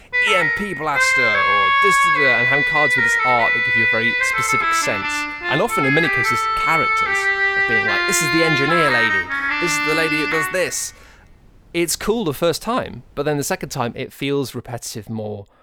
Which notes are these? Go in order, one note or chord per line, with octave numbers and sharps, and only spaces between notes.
B4
A4
A#4
C5
C#5
B4
A#4
A4
B4
C5
A4
A4
E4
D4
D4
F4
A4
G#4
G4
A4
G4
F4
E4
D#4
D#4
C#4
C#4
D4
F#4